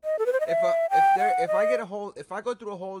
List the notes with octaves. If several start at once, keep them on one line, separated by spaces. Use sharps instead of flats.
D#5
A4
B4
C5
D#5
E5
G5
F#5
D#5